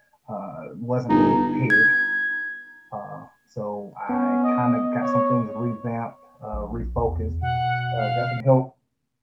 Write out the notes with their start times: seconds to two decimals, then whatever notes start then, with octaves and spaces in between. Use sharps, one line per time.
1.09 G1 D#4
1.70 G#6
4.09 B3 C#4
4.43 D#5
5.01 C#5
6.53 A#1
6.96 E2
7.42 B2 F#5
7.96 F5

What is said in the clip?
Uh, wasn't really prepared. Uh, so I kind of got some things revamped, uh, refocused, uh, got some help